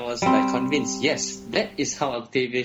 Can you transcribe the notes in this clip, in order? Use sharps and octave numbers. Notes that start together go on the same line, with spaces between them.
G3 C4